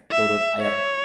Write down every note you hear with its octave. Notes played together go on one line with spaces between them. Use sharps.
E5
C#5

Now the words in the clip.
turun ayat